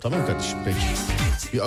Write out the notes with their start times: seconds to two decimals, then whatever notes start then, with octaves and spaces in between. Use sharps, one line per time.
0.12 G2 C#3 F#3 G#3 F4 F#4